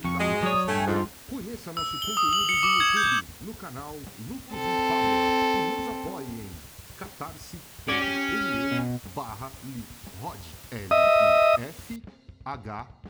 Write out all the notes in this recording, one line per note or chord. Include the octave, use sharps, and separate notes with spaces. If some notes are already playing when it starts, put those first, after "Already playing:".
F2 C#6
G#3 F#4 D#5
F#3 C#5 D5 D#6
G2 A3 C#4 G5 G#5
F2 G#2 F4
E6
G7
D#6
F#7
C#7
D6
G#6
G6
C4 A4
C#4 F#4 D5
G4
B2
D#5 E5 D#6